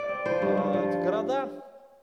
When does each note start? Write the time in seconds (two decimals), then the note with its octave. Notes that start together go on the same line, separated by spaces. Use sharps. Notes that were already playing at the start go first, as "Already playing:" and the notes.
Already playing: D5
0.09 C4
0.25 F3 C5
0.42 G2
0.57 G2
0.73 F3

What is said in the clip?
э, эти города,